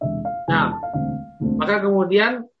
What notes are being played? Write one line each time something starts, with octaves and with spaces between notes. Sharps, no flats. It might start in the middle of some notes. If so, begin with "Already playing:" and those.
E1 E2 C3 G#3 D4 E5
F5
E1 E2 C3 G#3 D4 G#5
A5
A5
F5
E1 D2 D3 A3 C4 F5
E1 D2 D3 A3 C4